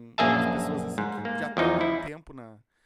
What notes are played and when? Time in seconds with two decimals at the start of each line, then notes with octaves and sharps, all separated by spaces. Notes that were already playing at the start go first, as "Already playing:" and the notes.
0.18 A#1 F#2 A#3 G#4 E5 A5
0.98 G#2
1.25 A#3
1.57 E2 F3 D#4
1.81 E4